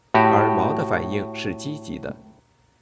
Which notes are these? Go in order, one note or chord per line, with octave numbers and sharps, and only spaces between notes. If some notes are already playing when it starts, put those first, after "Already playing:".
A2 F#4 G4